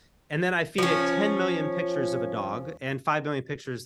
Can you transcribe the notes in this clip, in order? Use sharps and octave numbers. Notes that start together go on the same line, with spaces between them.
F3 C#4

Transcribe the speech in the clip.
and then I feed it 10 million pictures of a dog and 5 million pictures